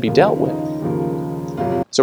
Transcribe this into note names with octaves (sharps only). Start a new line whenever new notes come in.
D#2 C#3 F3 A#3 F4
D#4
D#2 C#3 F3 A#3
F1 C3 F#3 F4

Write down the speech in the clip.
be dealt with. So